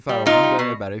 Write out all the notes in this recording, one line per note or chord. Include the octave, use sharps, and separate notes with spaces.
G3
A#2 D#4 F4
G3
B2